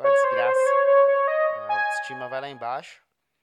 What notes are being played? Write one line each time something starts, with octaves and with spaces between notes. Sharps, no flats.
C#5
C5
C5
C5
C#5
C#5
C#5
D#5
G#5